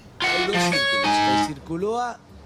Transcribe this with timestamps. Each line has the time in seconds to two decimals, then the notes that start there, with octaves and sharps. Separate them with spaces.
0.22 F4 F#5
0.54 F3
0.73 C#5
1.04 D#4 G#5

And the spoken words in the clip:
hay dos círculos. Está el círculo A,